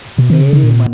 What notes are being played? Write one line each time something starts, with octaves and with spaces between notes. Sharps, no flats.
B2
D#3
C#3
C#3
A#2